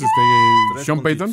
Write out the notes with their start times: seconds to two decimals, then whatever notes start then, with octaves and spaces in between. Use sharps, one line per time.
0.04 A5
0.13 B5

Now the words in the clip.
Este, Sean Payton.